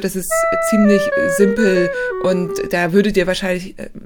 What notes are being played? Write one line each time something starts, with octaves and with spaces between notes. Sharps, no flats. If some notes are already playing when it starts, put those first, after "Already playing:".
E5
D5
C#5
A#4
B4
C#5
B4
F#4
G4
G4